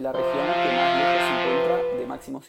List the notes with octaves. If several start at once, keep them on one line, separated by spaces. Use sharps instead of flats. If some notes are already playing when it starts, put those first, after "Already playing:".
C3 F3 C5
F5
B4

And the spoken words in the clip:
la región que más lejos se encuentra de máximos